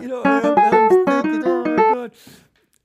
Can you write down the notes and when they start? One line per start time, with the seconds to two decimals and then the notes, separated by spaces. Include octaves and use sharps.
0.25 C#4
0.44 D4
0.57 G#4
0.72 A4
0.90 F#4
1.07 C#4
1.24 D#4
1.45 F4
1.65 D#4
1.78 A4